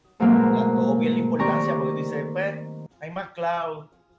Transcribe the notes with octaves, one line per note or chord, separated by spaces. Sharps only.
G#2 B2 F#3 A3 A#3 C4
D#3 C4 G4 D5 A#5 C#6